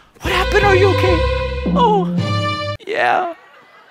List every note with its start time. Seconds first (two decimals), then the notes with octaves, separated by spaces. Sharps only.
0.25 A#1 B4 C5
0.63 G2
1.08 C2
1.66 F3
2.18 G#2 D5